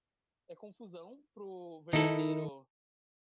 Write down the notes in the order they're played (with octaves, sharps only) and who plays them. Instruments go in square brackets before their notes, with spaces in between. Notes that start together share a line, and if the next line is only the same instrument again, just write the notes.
[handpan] D#3 [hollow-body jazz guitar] D#4 E4 A4